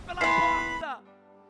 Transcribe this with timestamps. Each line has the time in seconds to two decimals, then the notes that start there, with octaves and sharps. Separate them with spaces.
0.21 E3 B3 B5 C6 C7